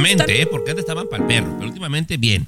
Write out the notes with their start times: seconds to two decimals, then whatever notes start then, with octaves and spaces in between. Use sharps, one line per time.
0.10 A4 B4
0.28 G#4 A#4
0.46 G#4 A#4
1.18 D3 F#3 A#3 D#4 G#4